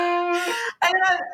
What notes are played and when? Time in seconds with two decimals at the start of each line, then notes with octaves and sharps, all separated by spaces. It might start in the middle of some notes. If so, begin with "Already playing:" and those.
Already playing: F4
0.48 A#4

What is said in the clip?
and I